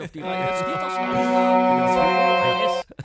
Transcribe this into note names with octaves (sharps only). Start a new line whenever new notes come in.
F#3
B3
C5 F5